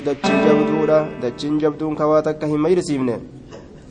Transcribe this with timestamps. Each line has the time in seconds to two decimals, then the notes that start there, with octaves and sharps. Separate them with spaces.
0.24 G3 A3